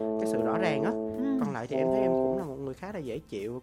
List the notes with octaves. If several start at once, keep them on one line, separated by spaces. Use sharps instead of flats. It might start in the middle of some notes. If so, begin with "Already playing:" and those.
Already playing: A2
C3